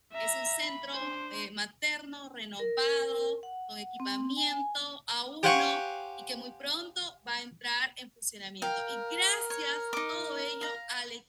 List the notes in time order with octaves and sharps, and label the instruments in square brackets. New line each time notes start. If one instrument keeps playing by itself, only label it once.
[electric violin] E5 A#5
B5
D4 C5
[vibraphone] A#4
F#5
C4
G#5
[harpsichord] G4 C5 F5 F#5 G#5 C#6
[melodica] A#4 [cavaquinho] F5 G5
[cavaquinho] C#5
D#4 D6
F5 A#5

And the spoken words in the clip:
Es un centro eh, materno renovado, con equipamiento a uno y que muy pronto va a entrar en funcionamiento. Y gracias todo ello al,